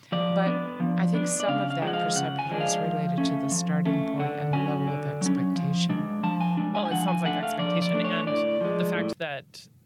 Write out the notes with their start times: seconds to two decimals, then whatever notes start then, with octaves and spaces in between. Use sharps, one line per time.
0.12 F3 D5
0.46 B3 D4
0.80 F3
1.14 B3 D4
1.40 D5
1.48 C#3 F5
1.70 F5
1.82 F3 G#3 D4
1.87 F#5
1.93 F5
2.16 C#3 F#5
2.39 G#5
2.49 F3 G#3 D4
2.61 F5
2.84 F3
3.18 A3 C#4
3.51 F3
3.85 A3 C#4
4.19 D3 F#5
4.53 F#3 C#4 G#5
4.87 D3
5.21 F#3 C#4
5.56 F3
5.89 G#3 D4
6.23 F3 A5
6.40 G#5
6.57 G#3 D4
6.75 G#5
6.85 G#5
6.91 F3 F#5
7.08 G#5
7.25 A3 D4 F#5
7.43 F5
7.59 F3 D5
7.82 D5
7.93 A3 D4
8.04 C#5
8.27 A2 D5
8.61 F3 G#3
8.95 A2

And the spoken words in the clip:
But I think some of that perception is related to the starting point and the level of expectation. Well, it sounds like expectation and the fact that